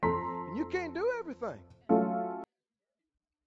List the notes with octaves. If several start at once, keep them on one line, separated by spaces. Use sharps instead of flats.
F2 A4 A#5 C6 B6
F#3 A3 C#4 F4 A4